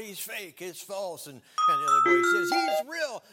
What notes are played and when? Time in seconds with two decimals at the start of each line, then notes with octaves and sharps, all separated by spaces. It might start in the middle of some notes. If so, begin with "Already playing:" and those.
1.58 D#6
1.88 E6
2.06 F4
2.24 F6
2.52 G5
2.68 D#5